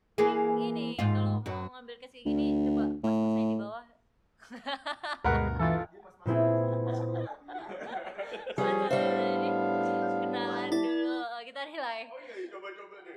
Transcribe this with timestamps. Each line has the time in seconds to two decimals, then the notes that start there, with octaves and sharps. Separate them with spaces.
0.18 E3 A#3 G#4
0.99 D#2 G#2 F4
1.46 F#2 F#3
2.25 D2
3.04 A2
5.24 D2 G2 B2 G#3 A#4 B4 F#5
5.59 E3 F4 A4
6.26 A#2 B3 C4 E4 G#4
8.58 F3 G3 G#4 C#5
8.91 A2 G3 B3 D4 C5 C#5 E5 F5
10.72 E4 D5 A5